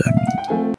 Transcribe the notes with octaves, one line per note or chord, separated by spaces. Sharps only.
E5
F5
F#5
G5
F3 A3 C4 G#5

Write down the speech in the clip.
Ähm,